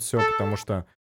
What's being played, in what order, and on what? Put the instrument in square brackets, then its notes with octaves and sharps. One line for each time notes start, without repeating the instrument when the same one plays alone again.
[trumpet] A4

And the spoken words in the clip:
все, потому что